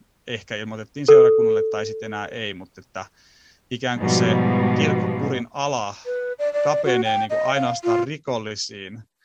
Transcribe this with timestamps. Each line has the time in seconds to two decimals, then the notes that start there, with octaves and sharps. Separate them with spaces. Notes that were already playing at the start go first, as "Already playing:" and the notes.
1.08 A4
3.97 G#2 B2 F3 G3
6.06 B4
6.39 D5
6.53 D5
6.85 F#4
7.05 G5
7.30 D#5
7.54 F5
7.84 F4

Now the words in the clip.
ehkä ilmoitettiin seurakunnalle tai sitten enää ei, mutta että ikään kuin se kirkkokurin ala kapenee niin kuin ainoastaan rikollisiin